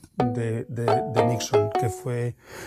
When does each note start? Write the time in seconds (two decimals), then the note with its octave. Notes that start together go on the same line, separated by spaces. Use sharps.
0.20 B3
0.88 A3 A4 F#5
1.17 D#3 F3 A#3
1.54 G#4 E5
1.75 F#4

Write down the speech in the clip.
de, de, Nixon, que fue